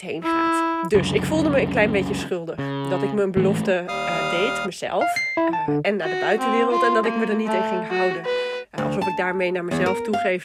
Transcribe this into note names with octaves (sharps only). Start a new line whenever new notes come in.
E4
C#2 F#2 D3
C#3
A2 E3 G#3 A3
D#2 G3 F5 D#6 F6
F5
C7
E4
A5
D3
F#4
C4
F4
A#3
A3
F#4
B4
D2
A5
E2
A#4
F5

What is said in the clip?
heen gaat. Dus ik voelde me een klein beetje schuldig. Dat ik mijn belofte uh, deed, mezelf. Uh, en naar de buitenwereld. En dat ik me er niet in ging houden. alsof ik daarmee naar mezelf toegeef